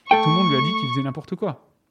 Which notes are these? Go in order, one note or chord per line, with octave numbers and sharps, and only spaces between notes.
A3 A4 G5 C#6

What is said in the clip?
tout le monde lui a dit qu'il faisait n'importe quoi.